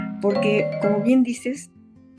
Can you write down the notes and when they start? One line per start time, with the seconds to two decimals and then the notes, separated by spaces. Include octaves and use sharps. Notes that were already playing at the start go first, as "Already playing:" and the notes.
Already playing: F3 G#3 C4
0.30 C5
0.35 D#3 G3 A#3 C#5
0.59 D5
0.72 D#5
0.82 D3 F3 A3 D5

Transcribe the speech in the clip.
porque como bien dices,